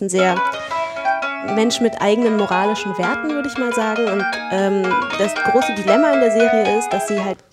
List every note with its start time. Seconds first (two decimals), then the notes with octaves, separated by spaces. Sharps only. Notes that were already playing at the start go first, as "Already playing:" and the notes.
0.19 C#4 E5
0.29 A#4
0.36 B4
0.45 C#4
0.54 D#5
0.71 E4 E5
0.96 C#4
1.05 G5
1.22 C#4 E5
1.48 G4
1.74 G4
2.00 E4
2.22 E5
2.26 A#3 D#5
2.39 C#5
2.52 G#4 C#5
2.65 B4
2.77 G#4
3.03 A#3
3.29 A#3
3.55 A#3
3.71 B4
3.81 A#3 A#4
3.96 D#5
4.07 A#3 E5
4.19 G5
4.33 D#4 G#5
4.58 G#4
4.84 A#3
4.91 B4
5.02 C#5
5.10 D#4 D#5
5.24 E5
5.36 A#3 G5
5.62 D#4
5.87 A#3 E5
6.13 A#3
6.40 B3
6.65 G#4
6.91 E4 G5
7.08 E5
7.17 G#4 C#5